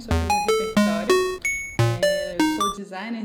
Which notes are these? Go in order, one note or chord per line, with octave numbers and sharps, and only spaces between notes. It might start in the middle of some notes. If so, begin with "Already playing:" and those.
E2
G#5
A4
G#3
F#4
C#7
A#2
D5
D#4
D6